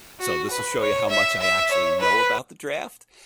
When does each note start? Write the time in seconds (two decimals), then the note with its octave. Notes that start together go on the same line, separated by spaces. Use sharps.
0.20 F#4
0.51 B4
0.81 C#5
1.10 E5
1.41 E5
1.71 C#5
2.00 B4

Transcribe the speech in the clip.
So this will show you how much I actually know about the draft.